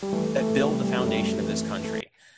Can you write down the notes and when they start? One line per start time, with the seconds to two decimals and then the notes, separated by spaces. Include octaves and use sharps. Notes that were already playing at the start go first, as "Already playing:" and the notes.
0.02 G3
0.13 E3 A3
0.40 A3
0.56 C3
0.70 G3
0.98 F#2 A3
1.07 G3
1.17 A3
1.41 E3
1.84 A3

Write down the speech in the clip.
that build the foundation of this country.